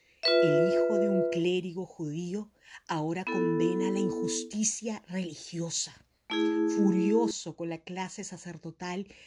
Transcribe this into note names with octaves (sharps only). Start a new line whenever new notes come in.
F4 B4 E5
B3 E4 A4
A3 E4 G#4